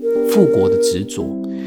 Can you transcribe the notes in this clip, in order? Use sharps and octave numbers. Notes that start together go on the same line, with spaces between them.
A#4